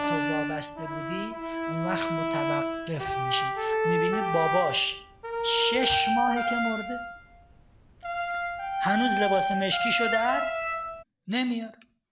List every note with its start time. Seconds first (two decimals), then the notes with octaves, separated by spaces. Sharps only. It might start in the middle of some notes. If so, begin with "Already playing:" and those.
Already playing: D4
0.76 E4
1.33 E4
3.00 G4
3.56 A4
4.12 G4
5.24 A#4
5.79 G5
6.37 F5
8.04 F5
8.59 G5
9.72 F5
10.27 E5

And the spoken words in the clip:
تو وابسته بودی اون وقت متوقف میشی. می‌بینی باباش شش ماهه که مرده. هنوز لباس مشکی در نمیار